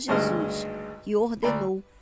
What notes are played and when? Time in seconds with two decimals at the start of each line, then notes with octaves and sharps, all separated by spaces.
0.08 G#1 D2 G2 G#3 D#5 F6
1.43 D2 D5 A#5 B5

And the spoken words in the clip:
Jesus, ordenou